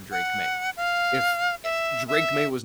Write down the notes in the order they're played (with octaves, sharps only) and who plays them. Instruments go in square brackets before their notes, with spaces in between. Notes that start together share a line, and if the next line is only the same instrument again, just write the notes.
[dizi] F#5
F5
E5
E5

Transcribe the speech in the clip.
Drake Maye. If eh, Drake Maye was